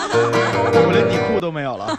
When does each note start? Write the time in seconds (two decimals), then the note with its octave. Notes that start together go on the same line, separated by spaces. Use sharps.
0.13 A#2
0.33 G3 A#3 E4 G4
0.53 G2
0.73 E3 G3 A#3 C#4
0.93 A#2
1.13 G3 B3 G4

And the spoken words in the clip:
我连底裤都没有了。